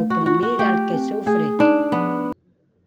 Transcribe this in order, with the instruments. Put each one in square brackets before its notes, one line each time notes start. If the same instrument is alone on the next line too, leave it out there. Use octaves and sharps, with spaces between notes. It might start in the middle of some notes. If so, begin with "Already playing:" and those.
Already playing: [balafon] A3
[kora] F#4
[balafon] F4 [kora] F#4
[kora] F#4
[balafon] A3 [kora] G4
[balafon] C4
[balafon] A3 [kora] G#4
[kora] D4 [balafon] D#4
[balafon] F3 [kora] B3